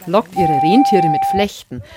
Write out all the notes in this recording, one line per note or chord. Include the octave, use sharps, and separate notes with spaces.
G5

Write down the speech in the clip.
lockt ihre Rentiere mit Flechten,